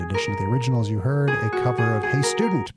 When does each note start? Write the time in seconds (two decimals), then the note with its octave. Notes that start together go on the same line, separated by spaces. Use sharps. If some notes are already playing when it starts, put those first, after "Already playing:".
Already playing: G#4
0.14 A#4
1.28 G#4
1.52 F#4
1.78 G#4
2.03 G#4
2.23 A#4
2.42 A#4